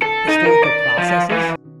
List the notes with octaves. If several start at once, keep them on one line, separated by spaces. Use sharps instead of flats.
A4
D#4
A#4
D5
F3
E3